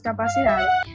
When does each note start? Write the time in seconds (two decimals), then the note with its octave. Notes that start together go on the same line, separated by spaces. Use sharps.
0.23 F5
0.34 F5
0.45 E5
0.56 F#5
0.68 F#5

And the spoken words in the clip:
capacidades